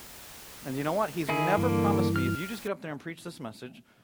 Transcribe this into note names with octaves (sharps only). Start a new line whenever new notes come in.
D#3 E4 G#4
G2 D3 E3 A#3
F6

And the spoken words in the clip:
And you know what? He's never promised me if you just get up there and preach this message,